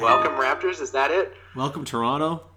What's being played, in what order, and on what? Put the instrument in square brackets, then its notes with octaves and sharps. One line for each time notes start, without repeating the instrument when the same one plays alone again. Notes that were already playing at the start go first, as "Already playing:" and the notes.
[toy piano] F4 D#5 A5 D#6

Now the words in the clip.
Welcome Raptors. Is that it? Welcome Toronto.